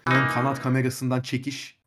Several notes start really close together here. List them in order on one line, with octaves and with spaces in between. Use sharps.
E3 D#4 A#3